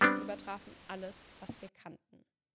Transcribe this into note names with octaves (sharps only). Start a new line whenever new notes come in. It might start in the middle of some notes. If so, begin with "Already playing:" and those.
G3 B3 C4 D4